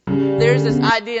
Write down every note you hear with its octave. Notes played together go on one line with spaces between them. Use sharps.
C#3 G3
D3
B3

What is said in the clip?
there is this idea